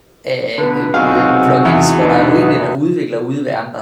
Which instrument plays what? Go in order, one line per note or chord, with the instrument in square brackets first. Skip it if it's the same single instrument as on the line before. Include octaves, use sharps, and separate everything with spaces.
[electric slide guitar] B2 D3 [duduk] B4
[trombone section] B1 F#4 [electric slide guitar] C3 D#4 G#4 [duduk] C4 [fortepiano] F5
[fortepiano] E2
[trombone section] B2 D3 [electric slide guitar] A3 D4 D#4 [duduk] B4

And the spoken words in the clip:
af øh, øh, plugins, hvor der er jo egentlig en udvikler ude i verden, der